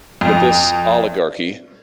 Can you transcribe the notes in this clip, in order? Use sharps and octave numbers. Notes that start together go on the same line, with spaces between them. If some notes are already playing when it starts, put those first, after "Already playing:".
F2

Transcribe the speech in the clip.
that this oligarchy